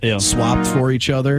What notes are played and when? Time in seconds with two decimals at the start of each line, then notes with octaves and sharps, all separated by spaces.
0.15 A#2 F#3 D#4
0.43 F4